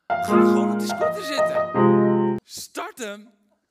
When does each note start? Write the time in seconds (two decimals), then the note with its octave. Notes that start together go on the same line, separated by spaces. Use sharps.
0.10 F5
0.28 A#2 G#3
0.89 F5
1.01 D#5
1.38 D#5
1.55 D#5
1.74 C3 F3 G#3